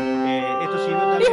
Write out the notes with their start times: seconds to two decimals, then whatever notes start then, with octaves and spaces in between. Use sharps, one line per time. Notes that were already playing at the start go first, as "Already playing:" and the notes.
Already playing: C3 C5
0.15 C4
0.39 G4
0.65 G3 C5
0.90 G4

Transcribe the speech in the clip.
Eh, esto sirvió también.